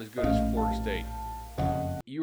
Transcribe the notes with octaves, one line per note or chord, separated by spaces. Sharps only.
D#5
A#1 A2 A3 C#4 F5
F5 A5
F#1 F2 C#3 D#5 F#5